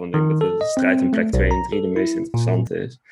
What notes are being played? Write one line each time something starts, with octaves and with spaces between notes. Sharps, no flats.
D#3
A4
D#5
C4
A3
B1
A#5
A4
E4
A#2